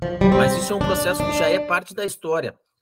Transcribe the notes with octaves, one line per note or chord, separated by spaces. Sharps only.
F3
G3
C4
D4
D4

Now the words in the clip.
Mas isso é um processo que já é parte da história,